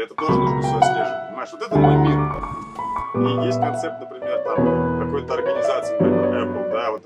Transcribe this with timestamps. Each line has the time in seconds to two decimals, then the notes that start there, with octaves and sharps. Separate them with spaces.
0.18 C#6
0.28 C#2 B2 F#3 A#3 B5
0.47 A#5
0.64 G5
0.82 F#5
1.00 E5
1.71 D2 D3 G3 E5
1.84 F#5
1.96 A#5
2.07 C#6
2.19 D6
2.31 C#6
2.43 C#6
2.79 B5
2.96 C#6
3.14 A#2 G3 B3 D6
3.26 C#6
3.38 E5
3.50 E5
3.62 F#5
3.73 E5
4.22 D5
4.33 C#5
4.45 B4
4.55 E2 B2 A#3 C#5
4.66 B4
5.28 A#4
5.37 B4
5.46 C#5
5.55 D5
5.64 E5
5.83 D5
5.99 G2 F#3 B3 C#5
6.12 D5
6.23 C#5
6.36 B4
6.54 D5
6.71 C#5